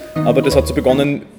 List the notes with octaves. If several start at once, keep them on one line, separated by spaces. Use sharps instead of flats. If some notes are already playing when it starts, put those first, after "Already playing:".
Already playing: D#5
D#3 B3 D#4 D#5
B4
D#2 C#5
D#3 B3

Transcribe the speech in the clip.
aber das hat so begonnen